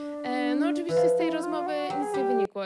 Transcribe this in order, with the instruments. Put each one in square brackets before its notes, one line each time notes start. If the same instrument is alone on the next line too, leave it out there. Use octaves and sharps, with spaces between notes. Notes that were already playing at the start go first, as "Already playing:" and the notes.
Already playing: [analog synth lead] D4
[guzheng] E3
F3
[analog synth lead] E4
F4
F#4
[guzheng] F#3 [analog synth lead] G4
[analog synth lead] G#4
[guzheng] G3 [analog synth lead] G4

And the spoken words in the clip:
E, no oczywiście z tej rozmowy nic nie wynikło.